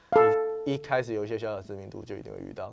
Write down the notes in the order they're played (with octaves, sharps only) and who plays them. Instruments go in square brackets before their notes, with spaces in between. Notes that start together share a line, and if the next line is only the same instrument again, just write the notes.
[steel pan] A4 F5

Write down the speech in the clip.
你一开始有一些小小知名度，就一定会遇到。